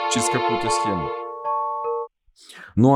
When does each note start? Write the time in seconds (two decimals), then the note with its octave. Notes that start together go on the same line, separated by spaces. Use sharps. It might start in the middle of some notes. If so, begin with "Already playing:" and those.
Already playing: F4 A4 A#4 D5 A5 C#6
0.25 A#4
0.65 D5 A5 C#6
1.05 A#4
1.44 D5 A5 C#6
1.84 A#4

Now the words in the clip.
через какую-то схему. Но